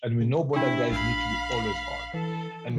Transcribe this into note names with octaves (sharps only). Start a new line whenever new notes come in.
C#3
D4 E4 G4
A#1 F5 B5
E3 A4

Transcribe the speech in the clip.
And we know boda guys need to be always on. And Mhm.